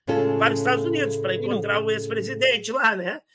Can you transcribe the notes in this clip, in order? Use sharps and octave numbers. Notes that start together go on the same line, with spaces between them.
A2 C#3 G#3 C#4 F4 A4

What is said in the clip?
para os Estados Unidos para encontrar o ex-presidente lá, né?